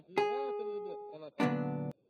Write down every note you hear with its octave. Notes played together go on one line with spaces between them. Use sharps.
G#4
A#2 D3 F#3 B3 D4